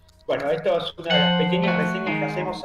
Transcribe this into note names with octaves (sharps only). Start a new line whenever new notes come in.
F3 C5 F#5
A3 F#4
D#3 G#3 D#4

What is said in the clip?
Bueno, esto es una de las pequeñas reseñas que hacemos